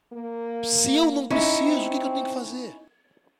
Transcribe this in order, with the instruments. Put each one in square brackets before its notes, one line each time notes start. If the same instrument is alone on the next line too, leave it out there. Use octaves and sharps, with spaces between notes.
[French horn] A#3
[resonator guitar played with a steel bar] C#4 D#4 E4
[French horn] C4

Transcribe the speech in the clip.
se eu não preciso, o que eu tenho que fazer?